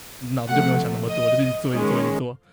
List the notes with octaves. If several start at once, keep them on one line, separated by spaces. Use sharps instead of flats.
C3 F3 A3 F#5
D#5
D#3 G#3 C#4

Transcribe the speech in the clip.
你脑子就不用想那么多，就是一直做，一直做，一直做，